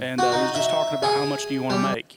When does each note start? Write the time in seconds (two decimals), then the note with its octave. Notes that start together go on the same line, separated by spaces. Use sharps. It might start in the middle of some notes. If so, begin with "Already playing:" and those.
0.18 F#4
0.32 D#4
0.55 E5
1.03 G#4
1.70 G3